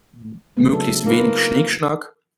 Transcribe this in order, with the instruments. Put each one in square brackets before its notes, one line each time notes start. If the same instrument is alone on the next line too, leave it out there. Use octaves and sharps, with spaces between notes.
[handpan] C#3 A3 B3
F#3 D4 A4
[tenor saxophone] A#3 [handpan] D#4 F4 B4